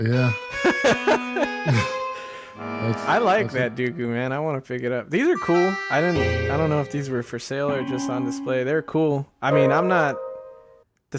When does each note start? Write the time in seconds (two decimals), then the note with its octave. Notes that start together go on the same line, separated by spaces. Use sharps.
0.12 B4
0.52 C#5
0.87 B3
1.40 G#4
1.75 C5
2.57 E2 G#2 A#3 D5
5.35 G4 D6
5.54 G4 G5 E6
6.15 F2 A#2 G3 G#4 C5
7.69 C#4 G5 G#5 B5 C6
9.49 A#4 C5 D5 D#5